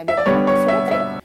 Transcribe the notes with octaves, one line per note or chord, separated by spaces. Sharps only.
E5
D5
D3 G3 B3 C#5
C#5
E5
E5